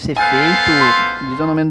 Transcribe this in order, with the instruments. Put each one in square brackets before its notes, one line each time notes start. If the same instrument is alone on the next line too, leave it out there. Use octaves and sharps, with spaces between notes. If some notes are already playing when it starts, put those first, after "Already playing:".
[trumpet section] B3 F4 A4 C5 F5 [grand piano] G#5
[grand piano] C6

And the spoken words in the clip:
ser feito visando